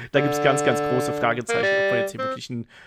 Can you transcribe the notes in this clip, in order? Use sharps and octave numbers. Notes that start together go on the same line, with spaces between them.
D3
A#3
G3
C4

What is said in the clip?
Da gibt's ganz, ganz große Fragezeichen, ob wir jetzt hier wirklich ein